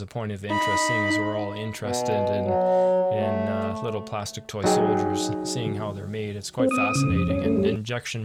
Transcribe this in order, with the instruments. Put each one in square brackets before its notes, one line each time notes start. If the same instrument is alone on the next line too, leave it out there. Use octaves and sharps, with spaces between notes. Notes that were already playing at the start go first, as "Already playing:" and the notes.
[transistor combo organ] D#4 [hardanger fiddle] B5
[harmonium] B2
F#3
A3
[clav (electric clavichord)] F#3 D#4 G#4 G5
[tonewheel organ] C4
D#6
C#3
F2
C#4
A3
G3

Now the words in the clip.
a point of interest, seeing as we're all interested in in uh, little plastic toy soldiers, seeing how they're made, it's quite fascinating. And injection